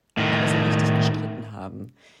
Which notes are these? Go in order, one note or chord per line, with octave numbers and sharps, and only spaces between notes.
A2 D#3